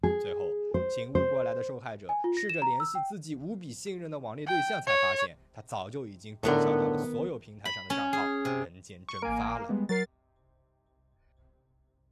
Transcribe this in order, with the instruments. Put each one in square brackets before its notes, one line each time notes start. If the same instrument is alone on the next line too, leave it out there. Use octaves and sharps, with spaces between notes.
[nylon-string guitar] G#4
C5
C5
[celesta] G#5
F4
A#6
E7
A#5
E6
G5
[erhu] G5
C#5
[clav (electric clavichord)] A2 D3 [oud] D#3 B3 A#4
[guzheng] B5
C#4
G#4
C3
[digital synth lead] C#6
[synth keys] A1 G#5 D7 [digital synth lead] A#3
[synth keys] G3 G#3 B3
[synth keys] F#3 A#4 C7 [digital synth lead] A6